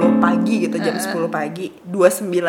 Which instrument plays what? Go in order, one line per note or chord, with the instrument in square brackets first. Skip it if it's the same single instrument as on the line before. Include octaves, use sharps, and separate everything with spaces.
[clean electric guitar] A3 C4 D4 G#4 C5 C#5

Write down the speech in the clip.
pagi gitu jam 10 pagi 29